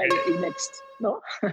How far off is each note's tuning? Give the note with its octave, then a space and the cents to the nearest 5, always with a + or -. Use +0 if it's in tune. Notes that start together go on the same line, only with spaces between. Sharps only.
C#5 -30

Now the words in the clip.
okay. Y, y, next, ¿no?